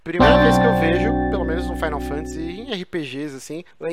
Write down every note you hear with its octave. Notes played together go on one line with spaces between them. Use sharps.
B1 C4 D4 F#4 G5 A6